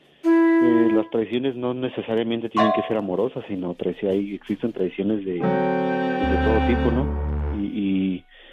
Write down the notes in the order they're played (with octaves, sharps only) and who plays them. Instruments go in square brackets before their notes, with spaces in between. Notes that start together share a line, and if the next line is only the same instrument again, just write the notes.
[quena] E4
[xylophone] D#5 E5 F#5 C6 C#6
[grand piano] D3 F#3 [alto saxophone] C4 [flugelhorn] G5
[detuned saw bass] D2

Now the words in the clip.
eh, las traiciones no necesariamente tienen que ser amorosas, sino hay, existen traiciones de, pues de todo tipo, ¿no? Y, y,